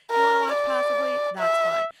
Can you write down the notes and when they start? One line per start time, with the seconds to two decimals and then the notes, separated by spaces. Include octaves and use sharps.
0.11 A#4
0.53 D5
1.38 E5